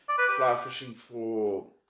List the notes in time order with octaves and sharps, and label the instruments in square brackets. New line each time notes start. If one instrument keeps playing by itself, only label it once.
[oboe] D5
B4
G4